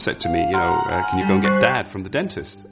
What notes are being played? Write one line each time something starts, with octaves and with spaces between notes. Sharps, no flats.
F5
F#5 A#5 C6 F6
G#5
G3
C5 C#6 F#6 C7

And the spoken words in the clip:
said to me, you know, uh, can you go and get dad from the dentist?